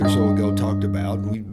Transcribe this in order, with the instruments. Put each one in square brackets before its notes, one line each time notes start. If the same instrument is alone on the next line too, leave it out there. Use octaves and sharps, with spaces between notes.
[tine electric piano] G2 D#5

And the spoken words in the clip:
or so ago, talked about, we've